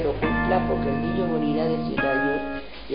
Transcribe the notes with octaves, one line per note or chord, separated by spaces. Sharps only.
D#3 A#3 F4 D5 A5
C#4 G#4 D#5 G#5